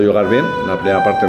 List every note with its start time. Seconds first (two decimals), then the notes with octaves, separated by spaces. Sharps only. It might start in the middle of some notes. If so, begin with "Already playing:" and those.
0.22 B4
0.83 G5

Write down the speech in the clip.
jugar bien, en la primera parte